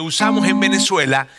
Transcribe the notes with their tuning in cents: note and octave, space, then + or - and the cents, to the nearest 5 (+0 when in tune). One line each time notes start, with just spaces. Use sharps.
G#3 +0 C4 +0 D5 -10